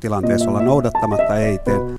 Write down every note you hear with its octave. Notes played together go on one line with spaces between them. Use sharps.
A#2 D#5
E5
E5
A5
D#5
E5
D5
B2 B4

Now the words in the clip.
tilanteessa olla noudattamatta EITn